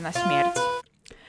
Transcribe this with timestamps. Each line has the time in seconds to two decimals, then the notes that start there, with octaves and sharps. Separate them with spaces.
0.15 F4
0.56 B4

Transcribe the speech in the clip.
na śmierć.